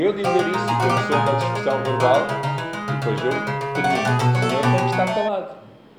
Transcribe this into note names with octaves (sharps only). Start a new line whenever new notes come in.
F3 G4
G#3
A#2
A#2 G#4
F3 F#4
G4
G#3
A#2 G#4
A#2
F3
G#3
A#2
A#2
E3 G#4
G#3 F4
C#3 E4
C#3 D#4
E3
G#3
C#3
C#3
E3
G#3
C#3
C#3
F#3
F#4
A3 G4
B2 G#4
B2 A4
F#3
A4
A3
B2 G4
B2
F#3
A3